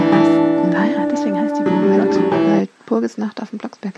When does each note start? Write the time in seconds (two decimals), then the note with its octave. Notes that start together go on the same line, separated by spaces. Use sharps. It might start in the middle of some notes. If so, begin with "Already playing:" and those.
Already playing: E3 D4
0.12 E3
1.66 F#3
1.82 G3
1.99 G3
2.10 G3
2.16 F#3
2.31 E3 C#5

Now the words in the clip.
Ja. es- Naja, deswegen heißt die Baby Weil, Blocksberg. weil Purgisnacht auf dem Blocksberg.